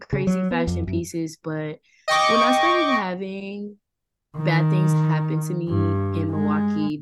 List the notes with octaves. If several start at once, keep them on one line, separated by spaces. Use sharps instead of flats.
C#3
F#3
B3
F2
F#2
D#5 G5 C#6 D6
D#3
G2
G#3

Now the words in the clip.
crazy fashion pieces, but when I started having bad things happen to me in Milwaukee